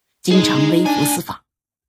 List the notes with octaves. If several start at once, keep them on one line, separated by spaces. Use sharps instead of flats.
D#4 G#4 D#5
A2 D4 G#5